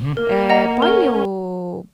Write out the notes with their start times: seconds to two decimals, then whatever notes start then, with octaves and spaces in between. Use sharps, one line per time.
0.17 A#3 A#4
0.50 D#5 F#5 A#5
0.82 C#4 A#4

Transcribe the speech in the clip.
-hmm. palju